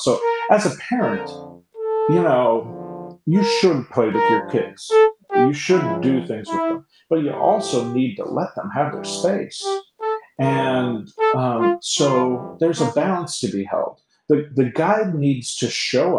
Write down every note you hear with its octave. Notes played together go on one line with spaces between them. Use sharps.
A#4
F2 D3 F3 A#4
A4
E2 D3 F3
A#4
G2 F3 A#4
A4
G4
C#2 C#3 F3 E4
E4
A2 F3 G4
G2 E3 G3
G4
A4
G2 E3 G3 A#4
A4
F4
F2 E3 G3 F4
A#3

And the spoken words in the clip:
So, as a parent, you know, you should play with your kids. You should do things with them, but you also need to let them have their space. And um, so there's a balance to be held the, the guide needs to show